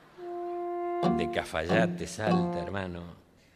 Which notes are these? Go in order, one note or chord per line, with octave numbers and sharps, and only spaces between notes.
F4
D#2 F#3 A#3
F2 D#3 F#3
A#1 F3 F#4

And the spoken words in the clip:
de cafayate, salta, hermano.